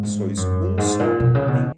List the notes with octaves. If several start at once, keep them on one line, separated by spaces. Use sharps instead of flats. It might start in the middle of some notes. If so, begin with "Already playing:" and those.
Already playing: G#2
F#2
G#2
A#2
B2
C#3
B2